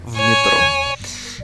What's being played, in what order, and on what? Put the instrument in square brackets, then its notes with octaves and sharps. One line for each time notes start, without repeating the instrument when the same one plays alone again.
[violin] C#5 G#5